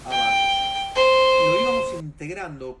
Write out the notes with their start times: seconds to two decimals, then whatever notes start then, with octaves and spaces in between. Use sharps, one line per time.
0.10 G5
0.95 C5